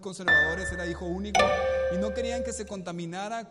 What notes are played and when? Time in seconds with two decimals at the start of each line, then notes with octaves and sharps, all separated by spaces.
0.28 D2 C#5 A6
1.35 C5 D5 F#5